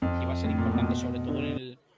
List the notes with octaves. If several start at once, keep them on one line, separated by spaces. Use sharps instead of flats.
F2
A2
A#2
B2
D3